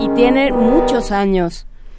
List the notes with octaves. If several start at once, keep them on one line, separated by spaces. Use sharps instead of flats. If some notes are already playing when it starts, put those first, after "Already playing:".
Already playing: D#3 G#3 C#4
D#3 G3 B3